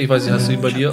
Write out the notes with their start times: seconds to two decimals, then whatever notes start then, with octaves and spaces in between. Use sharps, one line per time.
0.15 C#4
0.21 B4
0.27 G3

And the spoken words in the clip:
Ich weiß nicht, hast ja, du ihn bei dir?